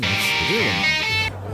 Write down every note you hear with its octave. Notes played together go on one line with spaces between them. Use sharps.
G#2 G3
G3 A#4
G2
D#4
A4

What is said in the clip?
你们起个这个名字？”